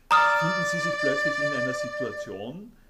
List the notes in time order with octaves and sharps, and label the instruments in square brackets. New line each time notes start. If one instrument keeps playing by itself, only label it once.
[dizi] D5 [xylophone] A#5 D#6 F6